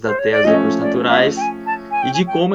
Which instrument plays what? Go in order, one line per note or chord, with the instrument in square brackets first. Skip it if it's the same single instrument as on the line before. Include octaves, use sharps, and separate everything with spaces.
[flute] C5
C#5
D5
[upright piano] F3 A3 C#4 [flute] D#5
[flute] D5
E5
D#5
G5
G#5
A5
G#5
G5
G#5
G5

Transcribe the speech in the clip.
da terra e dos recursos naturais e de como